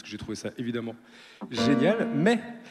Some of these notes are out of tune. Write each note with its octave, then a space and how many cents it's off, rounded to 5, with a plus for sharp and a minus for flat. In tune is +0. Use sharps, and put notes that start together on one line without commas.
A#3 -20 B4 +0 D5 +0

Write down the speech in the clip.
que j'ai trouvé ça évidemment génial mais